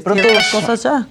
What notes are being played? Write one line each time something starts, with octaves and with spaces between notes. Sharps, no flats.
E5
A4
F#5
G5
F#5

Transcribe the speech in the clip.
pronto cosas ya.